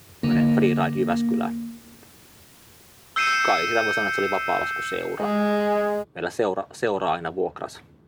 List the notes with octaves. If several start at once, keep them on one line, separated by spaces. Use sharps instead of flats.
D3 A#3
E6 G6 C7 C#7 D#7 E7
G#3